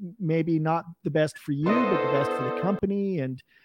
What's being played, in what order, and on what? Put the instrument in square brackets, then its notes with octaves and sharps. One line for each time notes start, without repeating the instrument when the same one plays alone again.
[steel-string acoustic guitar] B3 D4 E4 [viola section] A4 C5 [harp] D#5 C6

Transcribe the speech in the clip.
maybe not the best for you but the best for the company and